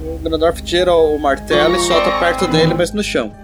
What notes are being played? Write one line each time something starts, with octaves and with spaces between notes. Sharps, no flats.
A#2 F3 A#5 C#6
C4 A4 D5 G#5 G7
A#2 D#3 E3 B3